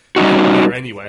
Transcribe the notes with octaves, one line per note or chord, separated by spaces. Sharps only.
G3 C#4 D#4 F#4